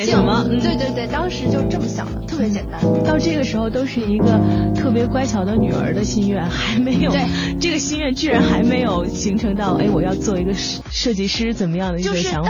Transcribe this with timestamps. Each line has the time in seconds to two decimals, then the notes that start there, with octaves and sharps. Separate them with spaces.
0.07 C2 B2 F#3 A#3
1.45 A2 E3 G3
2.81 A2 E3 G3 B3 D#4
4.19 G#1 G#2 F3
5.55 C#2 B2 G3
6.93 F2 C#3 F3
8.30 F2 D3 F#3 A#3 D#4
9.67 C#2 C3 D#3